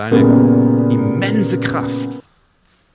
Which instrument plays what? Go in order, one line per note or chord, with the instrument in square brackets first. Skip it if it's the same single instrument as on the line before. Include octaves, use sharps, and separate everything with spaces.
[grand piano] A#2 C#3 G3 A#3 B3